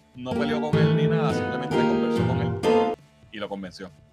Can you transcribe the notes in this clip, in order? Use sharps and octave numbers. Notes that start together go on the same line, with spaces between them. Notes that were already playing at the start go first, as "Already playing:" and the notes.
A#3 G4
D#3 E3 G3 A3 D5
D#2 B3 D#4 F#4
A#3 D#4 F4 G4 G#4 A#4
E2 G2 A#2 G3
A#3 B3 D#4 F4 A4 C5